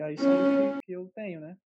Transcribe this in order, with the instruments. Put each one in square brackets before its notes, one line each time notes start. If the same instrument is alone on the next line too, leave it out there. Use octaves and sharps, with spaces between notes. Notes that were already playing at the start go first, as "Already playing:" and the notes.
[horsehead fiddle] C#4